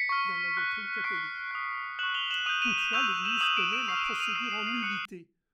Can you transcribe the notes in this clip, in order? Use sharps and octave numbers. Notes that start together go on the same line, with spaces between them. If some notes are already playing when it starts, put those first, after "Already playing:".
Already playing: B6 C#7
C#6 F6
C#6 F#6
C#6 F#6 C7 D7
D#6 F#6
C#6 F#6 E7 F#7
F7 G7
E7 F#7
F#7
D#6 G6 D#7 F7
D#7 F7
D#7 F7
C#6 E6 G6 D#7 F7
E7 F#7
D#6 G6 E7 F#7
D7 E7
D7 E7
C#6 F6 C7
D7 E7
D#7 F7
C#6 E6 G6 C7
C7
C7
D#6 F#6 C#7 D#7